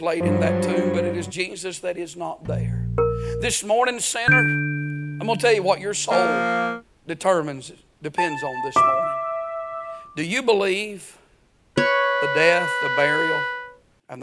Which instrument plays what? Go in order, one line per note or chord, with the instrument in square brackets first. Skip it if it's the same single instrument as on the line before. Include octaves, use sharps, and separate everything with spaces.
[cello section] G2 F#3 [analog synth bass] F3
[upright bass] A#1
[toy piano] A#4
[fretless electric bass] D3 [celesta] G6 D7
[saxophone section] F3 A#3
[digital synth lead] A5
[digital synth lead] E5 [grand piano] D6
[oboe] B4 [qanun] C#5